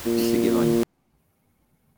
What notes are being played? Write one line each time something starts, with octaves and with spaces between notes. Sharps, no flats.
A#2